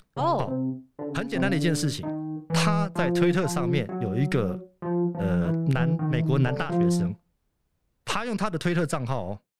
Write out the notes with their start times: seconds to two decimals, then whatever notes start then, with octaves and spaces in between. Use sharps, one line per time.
0.16 C#3
0.48 C3
0.99 D3
1.09 C#3
1.35 C3
1.46 C#3
1.56 D3
2.03 D#3
2.50 E3
2.95 F3
3.42 F3
3.89 F#3
4.82 F3
5.15 F3
5.45 E3
5.76 E3
5.99 D#3
6.17 E3
6.22 D#3
6.46 D3
6.69 F3